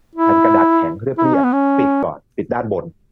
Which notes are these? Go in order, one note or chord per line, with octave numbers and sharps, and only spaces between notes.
E4
E4
D#4
C#4
B3
C#4